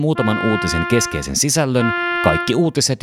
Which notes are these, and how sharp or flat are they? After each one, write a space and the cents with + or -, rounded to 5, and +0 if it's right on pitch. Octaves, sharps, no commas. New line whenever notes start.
F4 +5
F4 -5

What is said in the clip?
muutaman uutisen keskeisen sisällön. Kaikki uutiset